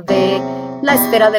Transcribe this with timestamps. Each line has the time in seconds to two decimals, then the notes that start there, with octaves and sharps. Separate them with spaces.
0.08 E2 C3 F#3
0.88 E2 B2 G3 D4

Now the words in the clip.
de la esfera de